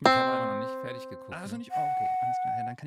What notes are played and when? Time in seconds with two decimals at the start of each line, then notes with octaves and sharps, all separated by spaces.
0.06 C4
1.71 F#5